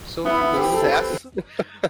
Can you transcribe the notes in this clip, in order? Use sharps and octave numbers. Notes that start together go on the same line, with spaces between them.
B3 E4
E4
C4 G4
A4
B4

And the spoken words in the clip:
Socorro. Sucesso.